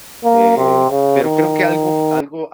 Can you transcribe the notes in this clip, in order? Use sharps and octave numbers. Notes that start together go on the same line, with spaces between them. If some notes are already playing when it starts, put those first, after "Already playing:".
A#3
C3
C#3
D#3